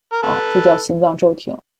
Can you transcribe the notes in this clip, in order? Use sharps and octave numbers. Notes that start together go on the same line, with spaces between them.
A#4
A4 B4